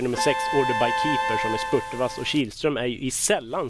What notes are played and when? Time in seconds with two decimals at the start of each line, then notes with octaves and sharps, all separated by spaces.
0.14 C5 A5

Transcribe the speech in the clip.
det nummer 6 Order by Keeper som är spurtvass och Kihlström är ju i sällan